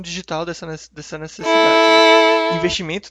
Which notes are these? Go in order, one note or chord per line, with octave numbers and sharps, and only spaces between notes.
E4 A4